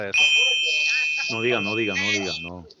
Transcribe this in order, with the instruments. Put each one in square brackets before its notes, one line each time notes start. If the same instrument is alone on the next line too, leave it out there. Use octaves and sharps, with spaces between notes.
[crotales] D#7 E7 G7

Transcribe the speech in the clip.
de eso? No diga, no diga, no diga, no.